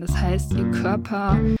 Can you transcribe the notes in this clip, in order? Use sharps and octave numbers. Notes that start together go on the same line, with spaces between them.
C#2
F#2 A#2
B1 D3 G3 A3